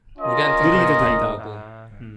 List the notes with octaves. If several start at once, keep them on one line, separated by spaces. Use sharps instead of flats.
C#4 F4 A#4 D#5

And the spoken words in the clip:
우리한테 느리기도 느리고. 가이드하고 아, 음.